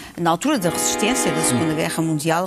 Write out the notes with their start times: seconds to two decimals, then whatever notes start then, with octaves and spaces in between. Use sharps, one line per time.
0.60 B3 D#4 F4 G4 G#4